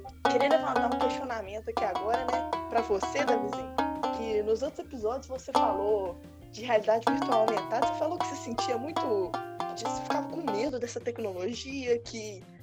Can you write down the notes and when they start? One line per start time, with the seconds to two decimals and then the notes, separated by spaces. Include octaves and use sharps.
0.25 B3 C#4
0.40 C#4
0.51 C4
0.76 B3 C#4
0.92 C#4
1.01 C4 D4
1.77 F4 G4
1.95 E4 F#4
2.14 D#4 F4
2.28 F#4
2.33 D#4 F4
2.53 E4 F#4
2.78 E4 F#4
3.03 E4 F#4
3.19 C4
3.27 B3 C#4
3.53 C4
3.78 C#4 D#4
4.03 C4 D4
5.55 C4 D4
7.07 C#4 D#4
7.22 F#4
7.32 F4 G4
7.48 F4
7.57 E4 F#4
7.82 D#4 F4
8.20 E4 F#4
8.58 F4 G4
8.96 E4 F#4
9.34 F4 G4
9.60 F4 G4
9.85 C4 D4
10.10 C#4 D#4
10.48 C4 D4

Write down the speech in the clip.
Queria levantar um questionamento aqui agora, né, para você, Davizinho, que nos outros episódios você falou de realidade virtual aumentada, você falou que se sentia muito você ficava com medo dessa tecnologia, que